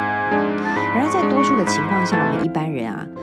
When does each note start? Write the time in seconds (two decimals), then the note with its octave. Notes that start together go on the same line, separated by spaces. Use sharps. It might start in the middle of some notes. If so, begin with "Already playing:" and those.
Already playing: G#2 G#5
0.31 G#3 D4
0.65 A5
0.76 G#2 B5
1.06 C#6
1.22 G#3 D4
1.37 C#6
1.67 G#2 B5
1.90 B5
2.12 E3 A3 A5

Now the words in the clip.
然而，在多数的情况下，我们一般人啊，